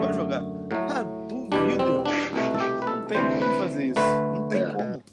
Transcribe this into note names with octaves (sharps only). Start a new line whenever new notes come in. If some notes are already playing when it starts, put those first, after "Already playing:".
Already playing: F#2 D3 A3
A2 F#3 A3
E2 B2 G3 D4
C4
D4
C2 B2 A3
A4
G4
B4
A4
D2 C3 E3 G3 C5
B4
D2 D3 A3 B4
B2